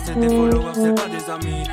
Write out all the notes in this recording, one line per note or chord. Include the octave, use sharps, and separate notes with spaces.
A#3
A3